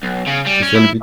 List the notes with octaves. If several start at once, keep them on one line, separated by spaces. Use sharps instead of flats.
B1
C#3
G3
C#4
E4